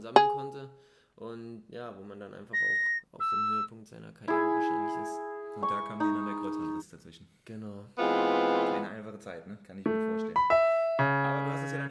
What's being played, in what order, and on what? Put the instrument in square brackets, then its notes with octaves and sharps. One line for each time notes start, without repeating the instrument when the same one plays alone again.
[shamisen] G#4
[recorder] A#6
E6
[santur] E4 G#4
C#6
D#4
[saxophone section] E3 G#3 B3 C4 F4
[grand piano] A3
B5
E5
C#3